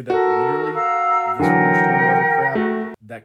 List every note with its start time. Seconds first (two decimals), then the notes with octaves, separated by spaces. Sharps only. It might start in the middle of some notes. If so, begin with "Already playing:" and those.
0.10 F#4 A4 A#4
0.74 F5 A#5 E6
1.39 D3 E3 F#3 A#4 F#5 G5
2.55 A3 F#4